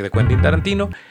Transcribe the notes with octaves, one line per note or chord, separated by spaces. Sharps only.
G2
B2
F2
G2
F2